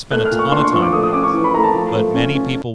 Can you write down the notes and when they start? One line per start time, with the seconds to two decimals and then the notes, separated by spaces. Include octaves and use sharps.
0.11 A3 F#6
0.25 F6
0.31 A#2
0.39 C#6
0.52 D4 C6
0.62 C#6
0.73 F3 C#6
0.82 D6
0.93 A3 D#6
1.03 D#6
1.13 C#4 D6
1.23 C#6
1.34 E3
1.44 B5
1.54 A3 A#5
1.64 A5
1.74 F3
1.95 A3
2.14 C#4
2.35 C#4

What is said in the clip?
spend a ton of time on this. But many people